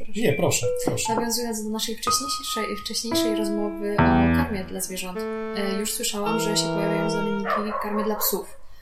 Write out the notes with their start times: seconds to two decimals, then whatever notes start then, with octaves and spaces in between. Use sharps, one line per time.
0.31 D7
0.63 B4
1.05 A5
2.07 D#6
3.11 E4
3.98 E2
5.16 A3
6.27 E3 A#4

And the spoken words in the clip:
Nie, proszę, proszę. Nawiązując do naszej wcześniejszej, wcześniejszej rozmowy o karmie dla zwierząt, e, już słyszałam, że się pojawiają zamienniki karmy dla psów.